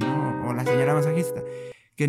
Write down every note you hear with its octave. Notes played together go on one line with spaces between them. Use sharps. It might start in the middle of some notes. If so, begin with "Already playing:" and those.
C3 G3 D#4
G#3 G#4 B4 F#5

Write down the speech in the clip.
¿no? O la señora masajista, que